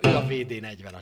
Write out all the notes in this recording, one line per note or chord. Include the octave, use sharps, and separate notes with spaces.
C3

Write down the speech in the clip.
ő a VD40 a